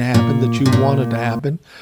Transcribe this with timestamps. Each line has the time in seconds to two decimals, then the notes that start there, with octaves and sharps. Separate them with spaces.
0.14 A#2
0.66 C3
0.72 A#2